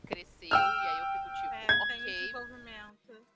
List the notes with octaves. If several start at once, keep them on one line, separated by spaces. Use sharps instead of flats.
G5 E6 F6
G#6